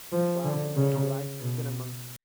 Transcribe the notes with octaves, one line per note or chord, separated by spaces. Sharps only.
F3
D3
C#3
B2